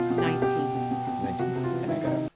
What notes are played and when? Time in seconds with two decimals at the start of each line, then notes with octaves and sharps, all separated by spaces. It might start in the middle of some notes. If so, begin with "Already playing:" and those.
Already playing: B2 F4
0.10 B2
0.18 G4
0.26 B2
0.42 B2 G4
0.58 B2
0.75 B2
0.91 B2
1.07 B2
1.24 B2
1.39 C3 F#4
1.56 C3
1.64 F4
1.72 E3
1.88 D#3 E4
2.05 C3 D#4